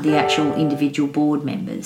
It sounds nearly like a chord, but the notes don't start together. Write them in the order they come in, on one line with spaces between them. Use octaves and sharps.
G4 A4 F#5 D5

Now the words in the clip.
the actual individual board members.